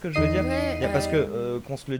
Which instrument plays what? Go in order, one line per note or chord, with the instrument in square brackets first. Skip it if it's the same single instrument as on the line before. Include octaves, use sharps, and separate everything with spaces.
[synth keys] E2 D#4 D#5 C7 D#7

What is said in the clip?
que je veux dire? Ouais, Il y a Parce que, euh, euh, qu'on se le